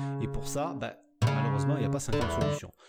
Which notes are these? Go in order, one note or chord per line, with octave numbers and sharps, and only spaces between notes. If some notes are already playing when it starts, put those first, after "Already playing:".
Already playing: C#3
B2
C#3
D3
E2 E3
D3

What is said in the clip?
Et pour ça, bah, malheureusement, il n'y a pas 50 solutions.